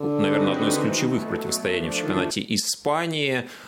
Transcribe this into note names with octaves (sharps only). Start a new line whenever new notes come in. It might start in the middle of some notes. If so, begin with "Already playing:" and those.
Already playing: D3
G#3 C4 D#4 F#4 B4
D3
D3
E3
B2 D#3 F#3 A3
F3 A3 D4
D#3
C#3